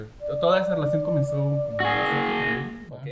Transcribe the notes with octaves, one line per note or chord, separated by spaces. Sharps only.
D5
F#4 G#4
A#3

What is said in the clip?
toda esa relación comenzó como un mes de febrero, Ok.